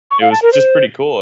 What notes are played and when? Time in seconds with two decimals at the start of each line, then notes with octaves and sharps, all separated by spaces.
0.11 C#6
0.21 F5
0.32 A5
0.42 A#4
0.53 C5